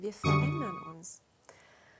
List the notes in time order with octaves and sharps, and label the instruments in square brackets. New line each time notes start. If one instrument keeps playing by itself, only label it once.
[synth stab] F#2 D3 G3 C#6 D#6